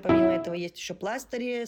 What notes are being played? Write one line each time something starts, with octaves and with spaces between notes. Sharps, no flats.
E4